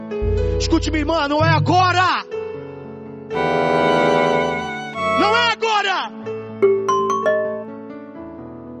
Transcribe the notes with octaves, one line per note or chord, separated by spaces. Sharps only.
A1 F2
G#2 D3 D#3
G#2
E2 D#3 G4 G#4 F5 F#5 B5
F#2 E5 C#6
G4
C6
C#6
D#5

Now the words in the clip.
Escute, minha irmã, não é agora. Não é agora.